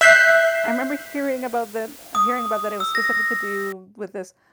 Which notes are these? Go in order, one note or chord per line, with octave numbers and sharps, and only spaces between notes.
E5 F#6 G6 B6 C7
D#6
E6
A#6